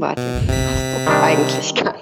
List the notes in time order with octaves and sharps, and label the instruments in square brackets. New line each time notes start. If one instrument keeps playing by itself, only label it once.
[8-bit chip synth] B2
C3 B6
[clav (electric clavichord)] D#3 G3 D4